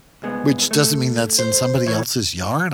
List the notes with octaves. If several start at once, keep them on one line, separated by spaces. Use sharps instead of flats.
C2 G#3 B3
A3
C5
E3 C#5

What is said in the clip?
Which doesn't mean that's in somebody else's yard.